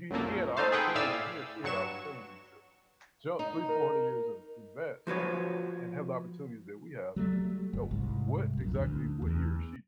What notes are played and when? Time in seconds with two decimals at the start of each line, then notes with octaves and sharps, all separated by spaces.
0.10 C2 F#2 A#2 A3 A#3
0.57 A3 D#4 A4 C5 F5
0.72 G#4 A4 B4 F#5 G5
0.95 A2 D5 E5 F5 G#5 E6
1.63 G2 F#3 C#6 E7
3.39 D#4
3.69 A#4
5.07 F3 F#4 B4 C#5
7.16 F#3 G3 A3
7.73 G1
7.91 C2 G#2
8.58 A#1 F#2
8.75 D2
9.22 E2